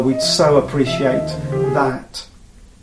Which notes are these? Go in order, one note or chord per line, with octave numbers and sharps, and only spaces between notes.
D#5
F3 E5
C2
C2
C3
F3 E5
D#2 D#5
D#2
C5
C#3
F3 G4
G#4
G4